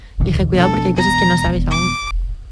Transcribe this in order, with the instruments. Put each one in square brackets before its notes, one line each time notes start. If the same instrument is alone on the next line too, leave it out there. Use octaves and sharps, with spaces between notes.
[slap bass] A#1 D#2 D3
[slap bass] B2 F3 D4 [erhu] A4
[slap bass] E1 B3 [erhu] A#5
[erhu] D6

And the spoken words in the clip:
le dije, cuidado porque hay cosas que no sabes aún.